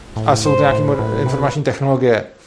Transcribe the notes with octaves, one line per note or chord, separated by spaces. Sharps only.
A2
G#2 C5
A2
B4
A2
C3